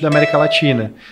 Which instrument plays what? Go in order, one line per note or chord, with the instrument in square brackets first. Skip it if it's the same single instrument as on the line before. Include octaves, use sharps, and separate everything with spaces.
[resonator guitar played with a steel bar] E5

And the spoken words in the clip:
da América Latina.